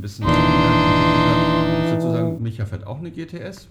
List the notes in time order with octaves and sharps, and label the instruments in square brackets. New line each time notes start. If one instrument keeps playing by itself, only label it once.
[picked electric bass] D#1 D#2 A#2 [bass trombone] E3 [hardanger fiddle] D4 D#4 [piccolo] C6